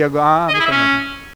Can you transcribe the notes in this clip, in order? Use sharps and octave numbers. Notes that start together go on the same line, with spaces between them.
D#5
G#4
E4
E5
C#4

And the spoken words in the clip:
Я говорю, а, ну понятно.